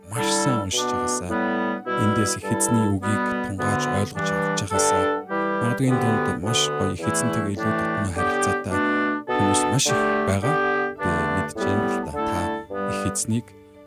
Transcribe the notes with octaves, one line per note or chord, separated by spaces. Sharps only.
D3 G3 E4 A4
B2 B3 D4
A2 G3 B3
B2 G3 E4
G2 G3 E4 A4
B2 G3 B3
D2 D3 B3
G2 E3 G3 D4
G2 G3 D4 A4
E3 G3 E4 G4
D2 D3 B3 G4
D2 D3 B3
E2 E3 A3 E4
A2 E3 A3 D4 G4
D3 B3 G4
B2 A3 D4
B2 B3 D4 A4
D3 A3 G4
D3 B3 G4
G2 D3 A3 D4
A2 G3 B3 G4
D3 A3 E4 A4
G2 G3 B3